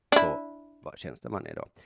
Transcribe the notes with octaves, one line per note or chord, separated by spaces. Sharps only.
D4 E4